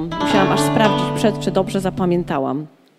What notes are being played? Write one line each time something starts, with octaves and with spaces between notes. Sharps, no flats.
E4
D4
D3 A3 C#4
D4
B3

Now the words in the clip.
Musiałam aż sprawdzić przed, czy dobrze zapamiętałam.